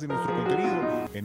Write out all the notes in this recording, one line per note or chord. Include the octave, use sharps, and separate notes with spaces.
F3 A#4
F3 G#4
F#3 F#4
B2 F4
B2 D#4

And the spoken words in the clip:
de nuestro contenido en